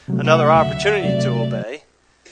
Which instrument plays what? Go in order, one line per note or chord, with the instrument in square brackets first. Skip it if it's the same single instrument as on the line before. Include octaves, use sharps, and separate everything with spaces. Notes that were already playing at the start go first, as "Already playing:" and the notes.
[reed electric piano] C3 F#3 A3
[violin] F#5
[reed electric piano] D2 [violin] E5
[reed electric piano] C3 F#3 A3 [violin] D5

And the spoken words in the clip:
another opportunity to obey.